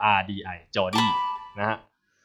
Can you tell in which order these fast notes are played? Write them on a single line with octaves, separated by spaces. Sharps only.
D6 A5 B5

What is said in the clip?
R D I จอร์ดี้ นะฮะ